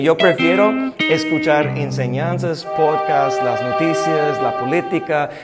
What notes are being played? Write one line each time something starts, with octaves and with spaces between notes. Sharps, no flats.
E5
C4
D#4
C2
G4 D#5